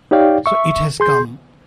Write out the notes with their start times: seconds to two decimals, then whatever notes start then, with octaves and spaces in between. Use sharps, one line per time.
0.11 D#4 G4 C#5 D5 F5 G5
0.46 E5 C#6
1.00 G#4 C6 G6